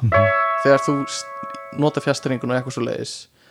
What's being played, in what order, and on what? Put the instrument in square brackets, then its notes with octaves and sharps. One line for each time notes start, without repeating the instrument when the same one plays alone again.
[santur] C#5 E5